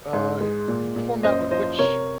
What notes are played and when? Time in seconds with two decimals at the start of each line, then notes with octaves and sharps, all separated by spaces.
0.13 G#2
0.41 G#3
0.68 A#2
0.96 A#2
1.23 F#2 C5 D#5
1.51 F3 C5 D#5
1.79 C3 A#4 C#5